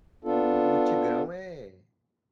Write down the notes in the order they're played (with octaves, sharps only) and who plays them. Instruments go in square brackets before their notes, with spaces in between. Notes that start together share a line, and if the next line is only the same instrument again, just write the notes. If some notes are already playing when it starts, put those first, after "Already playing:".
[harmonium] B3 D4 F4 A4